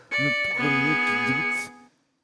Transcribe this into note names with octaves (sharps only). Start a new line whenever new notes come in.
D5 C#7
B3 G#4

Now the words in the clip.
le premier qui doute.